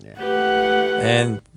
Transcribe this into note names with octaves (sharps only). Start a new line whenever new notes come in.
A3 G4 B4 F#5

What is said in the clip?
Yeah. And,